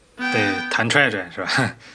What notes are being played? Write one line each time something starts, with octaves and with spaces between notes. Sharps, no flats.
B3 G5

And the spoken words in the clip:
对，弹踹踹是吧？